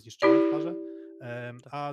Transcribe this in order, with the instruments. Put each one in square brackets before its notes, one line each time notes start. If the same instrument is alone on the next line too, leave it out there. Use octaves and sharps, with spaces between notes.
[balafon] E4 G4 D5